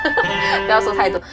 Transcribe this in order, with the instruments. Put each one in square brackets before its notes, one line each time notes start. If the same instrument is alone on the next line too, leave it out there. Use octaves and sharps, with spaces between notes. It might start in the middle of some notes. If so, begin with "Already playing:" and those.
Already playing: [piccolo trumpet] A5
[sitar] F3
[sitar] G3 [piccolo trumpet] B5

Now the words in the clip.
不要说太多。